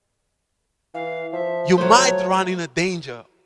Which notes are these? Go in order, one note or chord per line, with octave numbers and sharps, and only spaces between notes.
E3 F5
F3 E5
F3 F#3 A3 C5 C#5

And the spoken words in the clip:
you might run in a danger